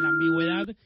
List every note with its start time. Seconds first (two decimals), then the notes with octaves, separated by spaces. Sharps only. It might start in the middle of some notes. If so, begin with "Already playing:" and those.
Already playing: E4 F6
0.20 E4